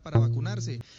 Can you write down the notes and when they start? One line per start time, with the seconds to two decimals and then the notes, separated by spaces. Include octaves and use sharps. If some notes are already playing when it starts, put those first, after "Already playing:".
0.15 A#2